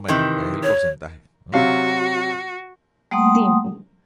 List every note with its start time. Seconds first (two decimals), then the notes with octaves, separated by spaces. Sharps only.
0.08 C3 D#3 E3
0.63 C#5
1.54 C3 F#3 F#4 F5
3.11 G3 A3 A#3 F#5 C6 D#6